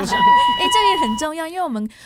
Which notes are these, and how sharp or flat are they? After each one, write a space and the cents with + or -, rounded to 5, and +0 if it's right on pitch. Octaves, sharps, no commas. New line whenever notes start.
B5 -25